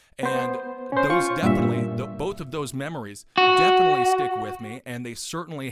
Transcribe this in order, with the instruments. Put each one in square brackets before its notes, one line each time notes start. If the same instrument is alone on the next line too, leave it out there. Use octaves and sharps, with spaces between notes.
[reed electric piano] B3 C5
C#4 C5
F4 C#6
G2 A#2 E5
[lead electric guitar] F#4